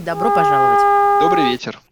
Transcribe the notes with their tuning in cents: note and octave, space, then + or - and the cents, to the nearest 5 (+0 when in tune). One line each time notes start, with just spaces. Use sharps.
G#4 -45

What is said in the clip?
добро пожаловать. Добрый вечер.